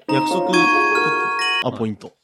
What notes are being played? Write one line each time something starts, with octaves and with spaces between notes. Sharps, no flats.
C4 D#4 A#5
C#4 F4
F4
D#4 F#4 C#6 G#6 D#7
F4 G#4
G#4
F#4 A#4 F6
A#6 D#7 F#7